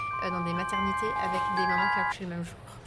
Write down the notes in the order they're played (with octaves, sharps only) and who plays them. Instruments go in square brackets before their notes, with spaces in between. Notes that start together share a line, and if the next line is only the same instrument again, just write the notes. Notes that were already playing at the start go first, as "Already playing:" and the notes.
Already playing: [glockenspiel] D6 D7
C6 G6
G#5
C6 G6
G#5 C6 C7
C6 G6
G#5
C6 G6
G#5 G#6
B6
B5 F6 G#6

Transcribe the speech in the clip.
dans des maternités, avec des mamans qui ont accouché le même jour.